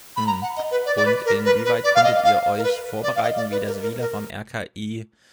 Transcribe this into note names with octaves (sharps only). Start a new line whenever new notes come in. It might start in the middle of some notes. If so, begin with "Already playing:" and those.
B5
A#5
F#5
D#5
B4
D5
D5
B4
A#4
B4
B4
D5
F5
D#5
F5
A#4
B4
D5
F5
D#5
D5
B4
A#4
A#4
A#4